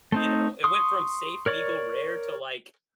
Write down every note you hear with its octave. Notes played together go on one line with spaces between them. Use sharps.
A3 C4 D#4
C6 C#6 D#6
A#4 C#5 D5 C#6